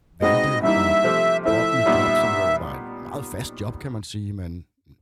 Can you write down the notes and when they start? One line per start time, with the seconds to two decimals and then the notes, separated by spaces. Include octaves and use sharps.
0.22 B2 G#3 C4 D#4 D#5
0.63 G2 E3 G3 A#3 D#4 E5
1.04 C3 F3 A3
1.45 A2 F3 A3 E5
1.86 A#2 G3 B3 D#4